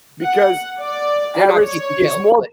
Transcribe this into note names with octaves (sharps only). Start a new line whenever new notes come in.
F#5
D5
C#5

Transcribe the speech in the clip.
because They're Harris is more Clague.